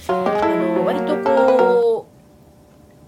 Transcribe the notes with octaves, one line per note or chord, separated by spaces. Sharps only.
F#3 F4
G#3 G4
G#4
E4 A4
A3
F#3
A#3
G4
A#3 A4
A#4
A#3 B4
F#3 A#4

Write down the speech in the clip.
あの割とこう